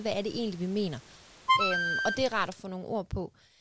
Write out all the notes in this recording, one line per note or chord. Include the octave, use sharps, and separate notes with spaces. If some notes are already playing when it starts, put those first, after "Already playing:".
C6
E6
G6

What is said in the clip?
Hvad er det egentlig, vi mener? Øhm, og det er rart at få nogle ord på.